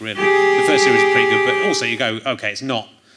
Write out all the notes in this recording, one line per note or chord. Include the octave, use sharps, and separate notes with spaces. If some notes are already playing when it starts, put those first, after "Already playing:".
G4 G#4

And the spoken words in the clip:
Really, the first series was pretty good, but also you go, okay, it's not.